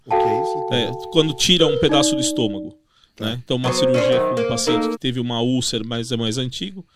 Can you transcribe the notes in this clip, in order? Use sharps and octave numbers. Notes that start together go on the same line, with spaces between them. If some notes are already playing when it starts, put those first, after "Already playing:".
F#4 A4 F5 G5 A5
A#4 B4 G7
D#4 D5
F#3 B3 C5
C#4 D4 C5
F#2 D#3
A#3
A#3 D#4 A4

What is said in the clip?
O que é isso? É, quando tira um pedaço do estômago. Tá. Né? Então, uma cirurgia com um paciente que teve uma úlcera, mas é mais antigo.